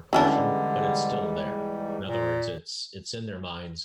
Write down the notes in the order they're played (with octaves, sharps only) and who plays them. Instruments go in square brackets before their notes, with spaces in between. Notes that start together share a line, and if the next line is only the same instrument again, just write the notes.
[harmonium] E2 G#2 G3 [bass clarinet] D3 [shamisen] E3 C#4 D4
[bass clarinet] A#2